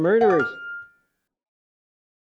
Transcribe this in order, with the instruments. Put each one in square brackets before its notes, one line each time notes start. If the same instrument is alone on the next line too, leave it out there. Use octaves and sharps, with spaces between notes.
[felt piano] F#5
D6
F6